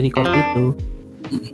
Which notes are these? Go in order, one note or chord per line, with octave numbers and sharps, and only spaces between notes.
C3
F3
D4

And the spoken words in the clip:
record itu